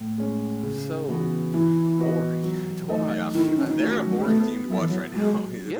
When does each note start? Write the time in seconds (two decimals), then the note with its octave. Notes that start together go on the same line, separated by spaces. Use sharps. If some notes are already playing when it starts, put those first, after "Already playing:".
Already playing: A2
0.18 G#3 C#4
0.63 C#3
1.08 E3 B3 F#4
1.54 E3 E4
1.98 B3 F#4 B4 D#5
2.43 F#3
2.89 A3 D#4 A4 D#5
3.34 D#3 E4
3.46 D#4
3.57 C#4
3.67 D#4
3.79 A3 C#4 F#4
4.05 F#3
4.14 G#3
4.25 A3 B3
4.70 F#3 E4 A4 E5
4.79 E3
4.88 F#3
5.14 F#3 G#3